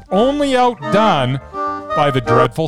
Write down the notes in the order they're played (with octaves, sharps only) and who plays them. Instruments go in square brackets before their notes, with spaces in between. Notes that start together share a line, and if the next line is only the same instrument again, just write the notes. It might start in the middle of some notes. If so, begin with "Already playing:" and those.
[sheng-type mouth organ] D4 G4
A3 D#4 A4 A#5
A5
F5
D4 G4
D#5
A#3 D#4 G4 G5